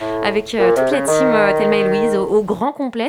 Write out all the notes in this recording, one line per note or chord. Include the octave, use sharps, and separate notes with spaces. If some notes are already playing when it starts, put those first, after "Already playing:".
Already playing: A2
A#2
C3
C#3
D#3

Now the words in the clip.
avec euh, toute la team Thelma et Louise au, au grand complet.